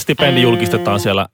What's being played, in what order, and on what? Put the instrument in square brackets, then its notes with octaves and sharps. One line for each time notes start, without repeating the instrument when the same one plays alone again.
[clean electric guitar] F3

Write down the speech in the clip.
stipendi julkistetaan siellä,